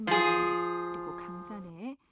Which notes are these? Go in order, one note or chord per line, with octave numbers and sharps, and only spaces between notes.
F3 G#4